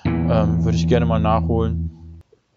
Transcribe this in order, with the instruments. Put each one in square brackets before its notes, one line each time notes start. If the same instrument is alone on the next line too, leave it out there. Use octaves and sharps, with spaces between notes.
[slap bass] E2 A#2 E3